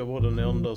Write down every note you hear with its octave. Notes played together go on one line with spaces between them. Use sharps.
G#1
F3